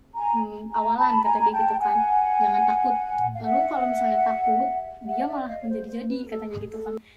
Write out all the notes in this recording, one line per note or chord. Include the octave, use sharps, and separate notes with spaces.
G#5 A#5
G#5 A#5
A5 B5
G#5 A#5
A#5
G5 A5
F#5 G#5
F5
E5 F#5
E5 F#5
D5 E5
D#5 F5
C#5
C5
C5
B4
A#4
A4
G#4
G#4
A4